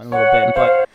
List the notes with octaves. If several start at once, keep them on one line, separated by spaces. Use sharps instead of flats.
C#5 F#5
C5 F5